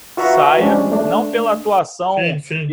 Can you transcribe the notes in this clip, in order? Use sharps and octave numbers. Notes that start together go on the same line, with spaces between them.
F4 F#4 B4 E5 A#5 C#6
F3 G3 G#3 C#4 D4
A3 D4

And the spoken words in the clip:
saia, não pela atuação sim, sim.